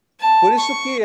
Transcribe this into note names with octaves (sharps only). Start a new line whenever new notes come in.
A5
C#6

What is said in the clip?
Por isso que